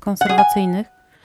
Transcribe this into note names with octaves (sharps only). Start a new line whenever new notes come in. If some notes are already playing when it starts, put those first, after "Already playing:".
F#5
G#4
G#5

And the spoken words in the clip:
konserwacyjnych.